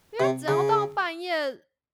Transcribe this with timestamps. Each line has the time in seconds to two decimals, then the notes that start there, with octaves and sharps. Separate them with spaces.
0.20 C3
0.48 C#3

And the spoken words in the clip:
因为只要到半夜，